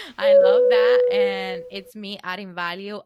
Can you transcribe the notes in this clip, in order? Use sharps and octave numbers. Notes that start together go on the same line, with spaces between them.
C#5
B4